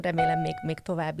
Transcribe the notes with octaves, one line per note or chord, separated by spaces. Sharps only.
F#5